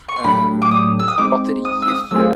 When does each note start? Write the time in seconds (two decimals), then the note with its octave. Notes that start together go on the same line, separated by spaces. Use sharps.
0.08 C#6
0.16 C6
0.24 A2 F#3 A3 D4 G4 B5
0.62 D6
0.71 D#6
0.99 E6
1.08 D#6
1.18 G#3 C4 D#4 D6
1.65 D#6
1.82 E6
1.88 D#6
2.11 F#3 A3 C4 F4 G#4 E6